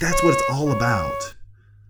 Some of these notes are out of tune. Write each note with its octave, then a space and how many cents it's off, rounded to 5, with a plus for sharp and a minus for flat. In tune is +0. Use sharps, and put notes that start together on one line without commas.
C#5 -20
C#5 +10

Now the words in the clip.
that's what it's all about,